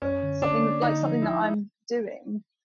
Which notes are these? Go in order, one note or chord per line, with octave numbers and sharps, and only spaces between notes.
F#2 C#4
D3
D3 D4
A#3
D3 D#4
F3
F3 E4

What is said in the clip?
something like something that i'm doing